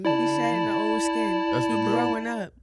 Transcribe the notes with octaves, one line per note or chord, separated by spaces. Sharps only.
E4 D5 A5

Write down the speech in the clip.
You he's gotta shedding the old skin. That's he the male- growing up.